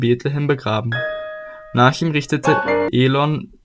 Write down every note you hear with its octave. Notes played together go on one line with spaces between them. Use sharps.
D#5 G#6
C5 C#5 G#5 A5 C#6 F#6
F#1 D4 A#4 D5 C7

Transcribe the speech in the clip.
Bethlehem begraben. Nach ihm richtete Elon,